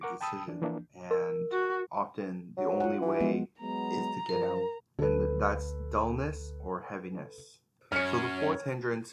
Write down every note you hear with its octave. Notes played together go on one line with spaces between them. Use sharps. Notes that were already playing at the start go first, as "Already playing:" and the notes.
A#4 F#5 C#6 D6
G5 A5 B5 D#6 E6
E3 D4
E3 F3 A#3 D4
A#4
F#4
F#3
F4 F#5
E3
F3 G#3 B3
F#3 G#3 B3 A#5
F#2 F3 A#4
D2 A4 B4
F#2 C#4 C#5 F6 C#7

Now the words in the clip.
decision, and often the only way is to get out, and that's dullness or heaviness. So the fourth hindrance